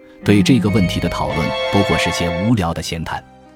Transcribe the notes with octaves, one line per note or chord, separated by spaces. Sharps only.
F3 F#3
G#1 G#2 D#5 C#7
C5 E5 F5 A5 C#6